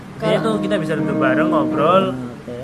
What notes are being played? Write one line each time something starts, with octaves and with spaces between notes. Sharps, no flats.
D#3 G3 C4 F4
D#3 A#3 D#4
C3 G3 A#3 F4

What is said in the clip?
itu kita bisa duduk bareng ngobrol Hmm, oke.